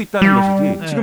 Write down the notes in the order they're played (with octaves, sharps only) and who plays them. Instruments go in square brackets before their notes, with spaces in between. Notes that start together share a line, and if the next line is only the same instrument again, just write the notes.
[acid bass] G3